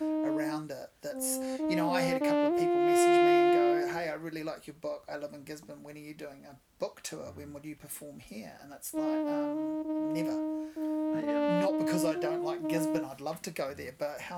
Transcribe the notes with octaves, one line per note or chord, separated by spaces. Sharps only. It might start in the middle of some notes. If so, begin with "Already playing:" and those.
Already playing: D#4
C4
D#4
C4
D4
F4
D#4
D4
D#4
D#4
D#4
D4
D#4
F4
D#4